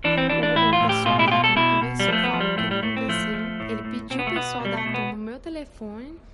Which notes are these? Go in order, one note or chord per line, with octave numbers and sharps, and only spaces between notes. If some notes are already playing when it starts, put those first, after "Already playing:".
E3 D4
C4
E3 D4
D4
A2 E4
F4
A2
G4
B2 F4
E4
G4
B2 F4
A4
B2 E4
B2
G3
F3 A3
B3
F3
G3
A2 A3
G3
A2 A3
C4
F3 A3
F3
A2
A2
B2 C4
B3
A3
B2 B3
B2 G3
A3
B2
B3